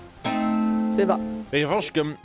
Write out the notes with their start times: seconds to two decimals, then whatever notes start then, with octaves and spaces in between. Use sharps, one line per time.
0.24 A3 C4 D#4